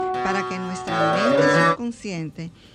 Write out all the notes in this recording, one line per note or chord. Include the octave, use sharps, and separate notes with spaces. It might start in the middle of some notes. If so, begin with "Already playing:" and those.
Already playing: F#4
B2
A2
D5
B2 D5
C#3 C#5
D3 B4
E3